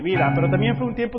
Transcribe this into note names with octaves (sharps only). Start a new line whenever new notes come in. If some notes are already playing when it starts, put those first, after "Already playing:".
B1 C#3 F#4 F#5 G#5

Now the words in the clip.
vida, pero también fue un tiempo